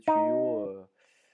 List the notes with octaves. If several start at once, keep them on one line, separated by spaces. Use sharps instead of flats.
D#4